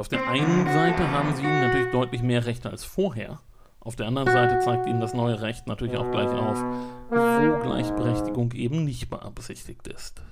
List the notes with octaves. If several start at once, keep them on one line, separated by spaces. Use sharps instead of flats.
C4
D3 F3
F#4
E2 A4
F#4
F#4
B2
A#3
G#2